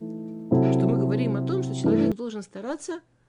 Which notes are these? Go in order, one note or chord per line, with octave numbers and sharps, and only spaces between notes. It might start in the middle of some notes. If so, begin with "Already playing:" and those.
Already playing: E3 A3 D#4
C3 F#3 C4 E4 A4
G2 E3 A3 E4